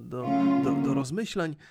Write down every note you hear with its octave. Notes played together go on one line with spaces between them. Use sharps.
C#3 F#3 A3 C#4 F4
D3 F#3 A#3 C#4